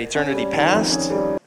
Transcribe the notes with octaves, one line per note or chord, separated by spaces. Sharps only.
C#4
G3
D#3
F2
C#4
G3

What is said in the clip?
eternity past,